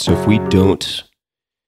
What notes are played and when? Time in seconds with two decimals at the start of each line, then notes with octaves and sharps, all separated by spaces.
0.07 F#2 C#3 F#3 G#4
0.46 G4
0.58 G#4